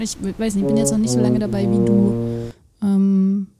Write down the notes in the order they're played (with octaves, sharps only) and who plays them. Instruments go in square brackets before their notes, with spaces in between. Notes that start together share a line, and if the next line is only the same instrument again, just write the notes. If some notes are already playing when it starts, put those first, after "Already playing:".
[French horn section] C#3
B2
A#2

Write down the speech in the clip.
ich weiß nicht, ich bin jetzt noch nicht so lange dabei wie du. Ähm,